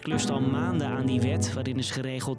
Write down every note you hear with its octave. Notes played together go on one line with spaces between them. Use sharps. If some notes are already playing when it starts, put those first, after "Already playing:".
G2 A#2 G#3 B3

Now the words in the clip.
klust al maanden aan die wet, waarin is geregeld